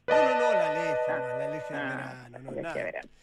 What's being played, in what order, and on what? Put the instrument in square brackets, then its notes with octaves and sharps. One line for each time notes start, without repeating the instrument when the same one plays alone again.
[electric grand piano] B4 D5 D#5 A5